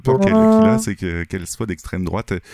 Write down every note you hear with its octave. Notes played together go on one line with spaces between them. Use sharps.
C3
G3
A3